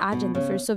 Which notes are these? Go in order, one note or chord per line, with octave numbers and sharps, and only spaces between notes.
B2
C#3